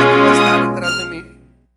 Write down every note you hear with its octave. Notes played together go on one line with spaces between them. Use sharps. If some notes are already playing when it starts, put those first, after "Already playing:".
Already playing: B2 G#3 C#4 F4
D#6
F6